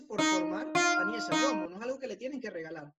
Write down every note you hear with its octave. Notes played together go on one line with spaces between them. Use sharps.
D#4
F4
D#4